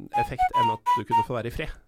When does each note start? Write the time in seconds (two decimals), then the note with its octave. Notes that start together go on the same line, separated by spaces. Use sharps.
0.14 G#5
0.39 F#5
0.54 B5
0.63 A#5
0.87 B5
1.12 A#5